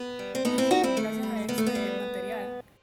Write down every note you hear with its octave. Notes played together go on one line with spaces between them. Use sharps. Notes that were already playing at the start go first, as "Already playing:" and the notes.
Already playing: B3
G3
C4
A2 B3 D#4
C4 E4
G3 D#4 F#4
C4 E4
D#3 A3
G3
D#3 B3
A3
B3
G3